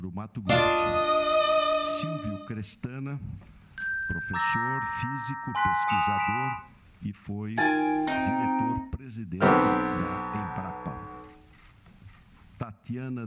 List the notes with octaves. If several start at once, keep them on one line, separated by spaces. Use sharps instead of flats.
D4 F4 D#5
G6
A#5 D6 E6 A6 A#6
G#5 C6 F#6 B6
G#5 D#6 C#7 E7 F7
B5 B6 D7 E7
D#3 F4 G5 G#5 A6
C4 D#4
B1 B3 C4 G4 F6